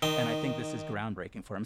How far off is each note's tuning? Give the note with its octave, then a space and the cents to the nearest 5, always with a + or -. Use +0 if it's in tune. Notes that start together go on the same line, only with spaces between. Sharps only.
D#3 +0 D#4 -15 C6 +0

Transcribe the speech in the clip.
And I think this is groundbreaking for him.